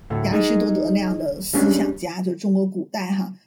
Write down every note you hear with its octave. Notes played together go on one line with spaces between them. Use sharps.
D2 A2 A3
G#3 D#4 G#4
G3 G#3 C#4 D4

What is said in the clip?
亚里士多德那样的思想家，就中国古代哈。